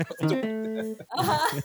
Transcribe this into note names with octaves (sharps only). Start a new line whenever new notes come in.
D#3
C4
A3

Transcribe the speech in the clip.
Ajá,